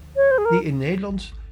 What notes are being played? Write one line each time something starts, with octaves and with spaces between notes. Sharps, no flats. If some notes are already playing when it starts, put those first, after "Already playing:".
C#5
C5
G#4
A#4